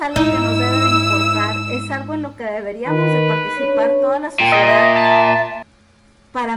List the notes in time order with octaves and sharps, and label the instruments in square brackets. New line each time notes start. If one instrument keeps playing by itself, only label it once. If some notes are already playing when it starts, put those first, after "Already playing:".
[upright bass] G#2 [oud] D#4 [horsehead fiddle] E4 [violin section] E6
[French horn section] D#3 [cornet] B4
[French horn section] C#4 D4 C#5
[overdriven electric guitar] A#2 [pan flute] G5
[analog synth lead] D#5
[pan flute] E5
[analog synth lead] A5